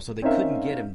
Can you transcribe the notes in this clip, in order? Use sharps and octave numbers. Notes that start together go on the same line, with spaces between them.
C4 C#4 D#4 A#4 E5 F5